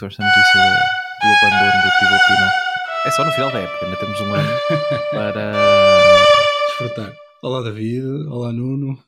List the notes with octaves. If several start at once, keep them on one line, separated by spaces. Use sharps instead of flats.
F#5
G#5
F#5
E5
D5
D5